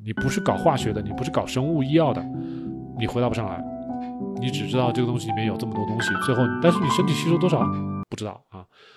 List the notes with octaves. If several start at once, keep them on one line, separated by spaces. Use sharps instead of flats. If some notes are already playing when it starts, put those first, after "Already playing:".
G3 F#6
B3
F#5
G5
D2
C4 F#5
C4
E5
B2
C3 F#5
E3
C2
B3 F#5
E5
B3
E5
F#5
B3
E5
B3 F#5
G3
F#5
D3
A5
E3 G5
E3
G5
A3
F#3 A5
G6
F#3 F#6
E6
D6
B2
A3 D6
C6
B5
C6
D3
D3
G2 D6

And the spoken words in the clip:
你不是搞化学的，你不是搞生物医药的，你回答不上来。你只知道这个东西里面有这么多东西，最后但是你身体吸收多少不知道啊。